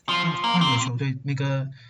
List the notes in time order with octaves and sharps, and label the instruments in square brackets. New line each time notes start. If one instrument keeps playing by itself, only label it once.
[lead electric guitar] F3
A#3
C4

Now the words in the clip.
换换个球队，每个